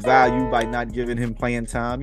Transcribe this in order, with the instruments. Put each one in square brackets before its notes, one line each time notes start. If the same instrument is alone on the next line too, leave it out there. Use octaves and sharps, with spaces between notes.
[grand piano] A4 B4 D#5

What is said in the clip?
value by not giving him playing time.